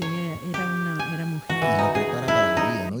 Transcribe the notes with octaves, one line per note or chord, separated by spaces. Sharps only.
C#5
G4
G#5
F#4
E3
D#4
G#4
E4
D#4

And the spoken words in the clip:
Ella era una era mujer. Y lo prepara para la vida, ¿no?